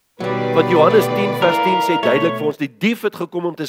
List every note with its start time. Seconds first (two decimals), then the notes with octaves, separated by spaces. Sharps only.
0.20 B2 D#3 F#3 G3 B4 D5
0.90 A3 G4
1.42 E4 A#4 F5
2.03 B2 A3 C#5